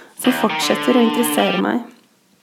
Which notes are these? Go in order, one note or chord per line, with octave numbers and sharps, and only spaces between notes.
D#2
D#3
D3
G3